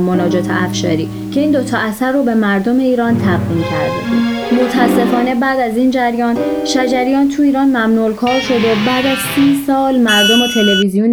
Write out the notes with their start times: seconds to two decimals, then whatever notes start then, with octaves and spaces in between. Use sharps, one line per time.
0.13 A2 G3 D#4 F#4
3.03 G2 A#2 C#3
3.53 C5 G#5 C6
4.00 A#3 C#5 F5 G#6
4.39 B3 G4 G#4
4.69 G3 C4 D4 D#4 F4 F#4
6.36 D4 D#4 G4 B4
8.27 A#4
8.44 G#2
8.59 C#3 F3
8.83 F#4 B4
9.04 G3
9.24 C2 E3
10.08 F#6 E7 F#7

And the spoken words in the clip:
مناجات افشاری که این دوتا اثر رو به مردم ایران تقدیم کرده بود. متاسفانه بعد از این جریان شجریان تو ایران ممنول کار شد و بعد از سی سال مردم و تلویزیون